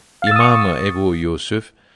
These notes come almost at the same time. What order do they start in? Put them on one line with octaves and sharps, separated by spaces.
F5 A6 E6 D#6 C#6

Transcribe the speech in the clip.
İmamı Ebu Yusuf